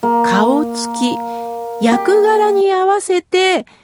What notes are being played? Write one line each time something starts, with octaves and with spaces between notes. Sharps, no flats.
A#3
G4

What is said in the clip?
顔つき、役柄に合わせて